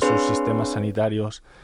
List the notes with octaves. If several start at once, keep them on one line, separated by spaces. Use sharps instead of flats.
C4 D4 G#4 B4 C#5 C6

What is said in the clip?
sus sistemas sanitarios